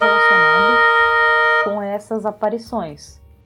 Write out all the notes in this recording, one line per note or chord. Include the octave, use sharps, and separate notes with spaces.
A#4 D#5